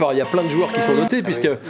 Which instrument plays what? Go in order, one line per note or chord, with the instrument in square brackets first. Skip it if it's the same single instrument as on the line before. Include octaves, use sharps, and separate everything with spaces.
[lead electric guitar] A3 A#5
[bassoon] A#3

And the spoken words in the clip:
Alors il y a plein de joueurs qui sont notés, puisque